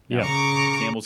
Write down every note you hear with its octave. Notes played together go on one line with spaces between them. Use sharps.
C#3 A#5 C#6 D6